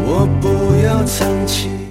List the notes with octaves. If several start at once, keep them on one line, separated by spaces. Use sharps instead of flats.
F#2 C#3 C#4
F#2 C#3 C#4
B3